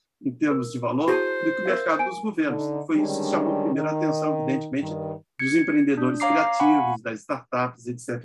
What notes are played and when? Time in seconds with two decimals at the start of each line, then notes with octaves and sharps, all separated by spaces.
0.51 A#4
1.08 E4 F#4 G#4 C5 A5
1.66 A#4 E5 F5
1.99 G#5
2.47 D3 D#4
2.96 D3 D#3 G3 G#3 C#4 D4
3.75 D#3 D#4
4.80 G2 D#3
5.39 G#6 C#7
5.97 D4
6.20 C#5 F5 A#5 D6 C7
6.60 F5 F#5 G#5 B5 C#6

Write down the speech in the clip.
em termos de valor do que o mercado dos governos. E foi isso que chamou primeiro a atenção, evidentemente, dos empreendedores criativos, das startups, etc.